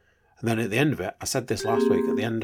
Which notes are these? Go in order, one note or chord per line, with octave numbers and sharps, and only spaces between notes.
A#3 C4 G4 G#4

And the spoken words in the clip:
And then at the end of it, I said this last week, at the end